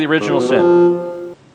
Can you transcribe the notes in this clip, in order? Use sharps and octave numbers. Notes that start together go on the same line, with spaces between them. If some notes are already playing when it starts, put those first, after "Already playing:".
G#2
F3
B2
C3
F3